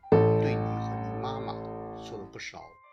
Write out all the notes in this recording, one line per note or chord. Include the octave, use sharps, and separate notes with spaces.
A1 A4